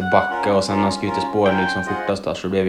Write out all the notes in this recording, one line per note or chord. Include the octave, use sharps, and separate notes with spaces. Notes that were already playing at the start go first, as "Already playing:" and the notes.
Already playing: F#5
C#4 F4 A#4
C#4 F4 A#4
C#4 F4 A#4
C#4 F4 A#4 G5
F4 G#4 C5 D#5 F#5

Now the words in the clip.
backa och sen när han skulle ut i spåren liksom fortast där så det blev